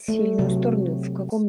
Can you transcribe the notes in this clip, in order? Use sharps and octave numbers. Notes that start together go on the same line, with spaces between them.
A3
C3 F#3